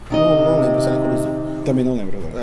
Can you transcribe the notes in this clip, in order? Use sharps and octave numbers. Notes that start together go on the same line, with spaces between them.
C3 D#3 D#4 D#5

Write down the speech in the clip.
não, não lembro se é na Curuzu. Também não lembro agora.